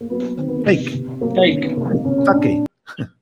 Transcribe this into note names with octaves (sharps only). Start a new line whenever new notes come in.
A#3
F#3 B3
D#3 C4
B3
A#3
C3 B3
C3
F#3 A#3
B3
D#3 C#4
B3
C3 A#3
A#3
C3 C#4
C#4
A#2 D4